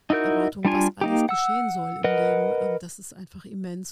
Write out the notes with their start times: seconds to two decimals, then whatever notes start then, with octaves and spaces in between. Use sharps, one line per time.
0.10 D#4 E4 F#4 A#4 G6
0.65 G3 D4 F4 G#5
1.01 A#3 D#4 G4
1.29 F#5 E6
2.04 A#4 B4 D#5 F#5